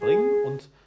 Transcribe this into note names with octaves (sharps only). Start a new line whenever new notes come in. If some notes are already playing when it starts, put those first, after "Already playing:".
Already playing: G#4